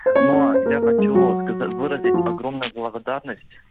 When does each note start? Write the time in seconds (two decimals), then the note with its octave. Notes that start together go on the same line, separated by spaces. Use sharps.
0.06 C5
0.15 C#4 C#5
0.33 C#4 C#5
0.54 C5
0.66 A#3 A#4
0.82 A#3 A#4
0.98 G#3 G#4
1.14 F#3 F#4
2.04 F#4
2.14 F3 F4